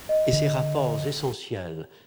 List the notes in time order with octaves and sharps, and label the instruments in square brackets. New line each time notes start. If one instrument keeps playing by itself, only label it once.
[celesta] D#5
[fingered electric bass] D3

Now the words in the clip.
et ses rapports essentiels